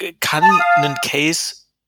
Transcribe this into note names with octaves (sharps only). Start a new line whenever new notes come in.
A5
D#6
F5